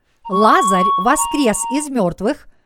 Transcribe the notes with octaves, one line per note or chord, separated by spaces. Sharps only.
A#5
C#6
A#5
A#5